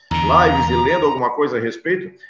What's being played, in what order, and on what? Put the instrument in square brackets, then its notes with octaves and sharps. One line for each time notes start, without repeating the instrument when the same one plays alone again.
[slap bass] E2 D3 [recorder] A#5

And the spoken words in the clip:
lives e lendo alguma coisa a respeito.